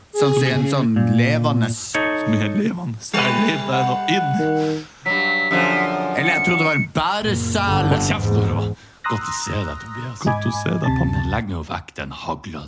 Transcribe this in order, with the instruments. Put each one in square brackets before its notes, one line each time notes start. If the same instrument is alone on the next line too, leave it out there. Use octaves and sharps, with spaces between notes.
[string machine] G#4
C#3
[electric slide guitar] A#2
D#4 A4 C#5
[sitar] G3 B4
[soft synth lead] F#5
[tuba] D#3
[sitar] G2 F#3 [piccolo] B6
[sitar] F#2 D3 F3
[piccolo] C#7
[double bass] F#1 A#2
G1 D3
E2 G#2
[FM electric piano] A#5 C6 D#6 E6 F#6 A#6
G#2 D#5 G#5 B5 D6 G#6
D2 C3 A5 A6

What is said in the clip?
Sånn som i en sånn levende Som mye levende sel. det er nå inn. Eller jeg trodde det var en bæresele. Hold kjeft, Norva. Godt å se deg, Tobias. Godt å se deg, pappa. Men legg nå vekk den hagla.